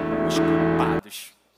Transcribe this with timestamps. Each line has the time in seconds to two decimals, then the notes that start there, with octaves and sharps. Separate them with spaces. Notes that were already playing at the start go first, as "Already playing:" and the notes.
Already playing: E1 E2 D3 A3 E4
0.12 E1
0.36 E2 D3 A3 E4
0.60 E1
0.83 E4